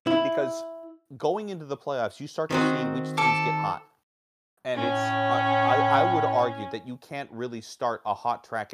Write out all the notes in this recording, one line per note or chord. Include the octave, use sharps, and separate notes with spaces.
E4
D#3 C4 F#4
A4 D6
A2 C#4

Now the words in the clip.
because going into the playoffs, you start to see which teams get hot. And it's, I I, I would argue that you can't really start a hot track